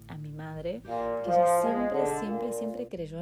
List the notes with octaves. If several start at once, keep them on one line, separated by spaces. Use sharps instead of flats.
A#2
F3
G#3
D3
A#2